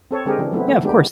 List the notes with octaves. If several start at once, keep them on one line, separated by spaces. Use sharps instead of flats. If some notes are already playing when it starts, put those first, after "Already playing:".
C4 A4 C#5
D3 G#3 C4 G4 G#4 A#4
C#3 E3 D4
F#3 A3 B3 C4 E4
A3 B3
D#3 G#3 A3 B3 D4 G4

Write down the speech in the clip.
Yeah, of course.